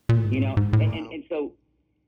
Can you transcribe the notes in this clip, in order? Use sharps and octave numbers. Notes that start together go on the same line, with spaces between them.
A#2
A2
G#2
A2
G#2
G#2
A2